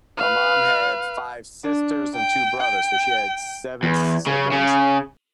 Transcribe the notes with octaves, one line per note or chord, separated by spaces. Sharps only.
B4 F5
D4
G5
G5
E2
C#3
C#3